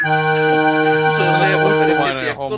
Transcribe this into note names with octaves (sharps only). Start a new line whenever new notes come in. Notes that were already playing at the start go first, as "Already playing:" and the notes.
D#3 G5 F#6